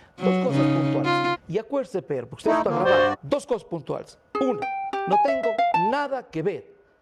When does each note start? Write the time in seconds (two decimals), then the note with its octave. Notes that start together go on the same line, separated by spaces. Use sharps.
0.19 F#3
0.51 C#3 D#4
1.05 F4
2.46 A3 D#4 E4
2.68 D3 F3 A#3
2.85 G2 F#4 C5 D5
4.35 G#4
4.62 G5
4.93 G4
5.12 G#5
5.28 E5
5.43 E5
5.58 F5
5.74 A5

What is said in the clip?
Dos cosas puntuales. Y acuérdese, pero, porque usted está grabado. Dos cosas puntuales. Una, no tengo nada que ver.